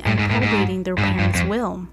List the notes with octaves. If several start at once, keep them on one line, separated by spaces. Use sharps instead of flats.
A2
G#2
A2
G#2
G#2
G2
G2
F2